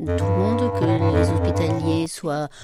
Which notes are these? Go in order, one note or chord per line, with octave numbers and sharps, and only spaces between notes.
F2
G2
G2
B2
A2
G2
F2
G2
F2
G2
A2
G2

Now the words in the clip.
tout le monde, que les hospitaliers soient